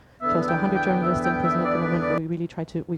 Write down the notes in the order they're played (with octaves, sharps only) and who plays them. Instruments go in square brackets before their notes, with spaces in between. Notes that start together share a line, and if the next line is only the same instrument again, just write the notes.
[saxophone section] E2 D3 B3 [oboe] E5
[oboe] G5
G5
E5
G5
E5
D5
B4
D5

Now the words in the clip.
close to 100 journalists in prison at the moment where we really try to, we